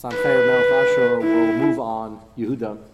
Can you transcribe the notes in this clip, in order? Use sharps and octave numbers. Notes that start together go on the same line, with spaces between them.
B4
E4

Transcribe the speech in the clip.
Sancheir Melech Ashur will move on Yehuda